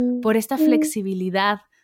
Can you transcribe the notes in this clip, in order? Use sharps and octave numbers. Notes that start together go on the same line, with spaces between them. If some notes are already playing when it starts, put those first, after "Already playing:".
Already playing: B3
D#4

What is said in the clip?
por esta flexibilidad